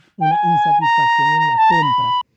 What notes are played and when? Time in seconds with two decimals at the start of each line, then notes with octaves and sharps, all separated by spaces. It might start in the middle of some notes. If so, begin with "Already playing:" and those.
0.20 G5
0.31 G#5
0.80 A#5
1.57 A5
1.70 A#5
1.82 B5